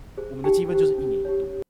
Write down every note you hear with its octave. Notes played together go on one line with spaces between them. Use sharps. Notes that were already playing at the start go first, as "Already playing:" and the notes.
G#4 C5
D#4 G4 G5
G4 C5
C#4
G4 C#5